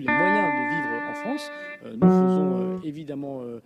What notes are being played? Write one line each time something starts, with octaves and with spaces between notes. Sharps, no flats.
D4
F#3